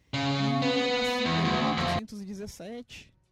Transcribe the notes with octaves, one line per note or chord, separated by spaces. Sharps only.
C#3
B3
E2
D2
F2